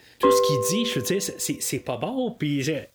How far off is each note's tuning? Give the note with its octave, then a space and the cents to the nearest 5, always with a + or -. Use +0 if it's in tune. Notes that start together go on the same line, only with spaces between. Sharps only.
G4 +0 B4 +0 C6 +20